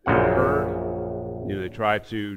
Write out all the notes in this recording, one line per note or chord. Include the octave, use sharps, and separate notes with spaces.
A#1 F#2 C#3 F#5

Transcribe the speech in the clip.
occurred. You know, they try to,